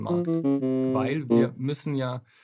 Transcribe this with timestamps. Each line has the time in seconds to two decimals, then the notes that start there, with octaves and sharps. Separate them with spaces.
0.09 F3
0.27 E3
0.44 C#3
0.61 C3
1.30 A#2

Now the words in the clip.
Markt? Weil wir müssen ja